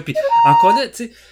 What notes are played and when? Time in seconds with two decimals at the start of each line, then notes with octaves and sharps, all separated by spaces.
0.15 D#5
0.22 C#5
0.29 A#5